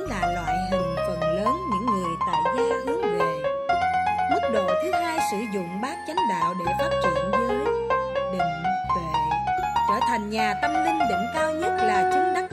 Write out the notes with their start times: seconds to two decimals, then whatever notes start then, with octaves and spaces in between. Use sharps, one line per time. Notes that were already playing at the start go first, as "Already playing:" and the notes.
Already playing: D#5
0.22 F5
0.47 F#5
0.72 C#5
0.97 D#5
1.22 D#5
1.46 C6
1.72 C6
1.88 C6
2.04 C#6
2.21 C6
2.33 A#5
2.45 C5
2.58 A#4
2.71 C5
2.87 A#4
3.03 G#4
3.20 C5
3.44 C#5
3.69 F5
3.81 F#5
3.94 F#5
4.06 G#5
4.18 F#5
4.31 F5
4.43 C#5
4.56 C#5
4.68 D#5
4.93 F5
5.18 G#5
6.17 A#5
6.41 C6
6.67 G#5
6.79 C#5
6.91 C#5
7.04 C5
7.16 C#5
7.33 C5
7.49 G#4
7.66 A#4
7.90 C5
8.15 C#5
8.39 F5
8.64 F#5
8.89 C6
9.14 A#5
9.31 G#5
9.47 F#5
9.63 G#5
9.76 A#5
9.89 C6
10.01 A#5
10.38 F#5
10.63 F5
10.75 F#5
10.87 G#5
11.00 F5
11.13 F5
11.37 D#5
11.62 F#4
11.78 F#4
11.94 F#4
12.11 F#4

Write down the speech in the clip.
là loại hình phần lớn những người tại gia hướng về. Mức độ thứ hai sử dụng bát chánh đạo để phát triển giới Định, tuệ. Trở thành nhà tâm linh đỉnh cao nhất là chứng đắc